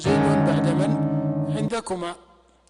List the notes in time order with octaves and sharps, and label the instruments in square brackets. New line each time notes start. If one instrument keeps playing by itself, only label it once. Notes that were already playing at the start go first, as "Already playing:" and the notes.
[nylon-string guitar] F#2 D3 D#3 G3 G#3 C#4